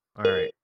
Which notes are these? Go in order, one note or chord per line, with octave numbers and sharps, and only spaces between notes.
A#4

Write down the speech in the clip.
All right.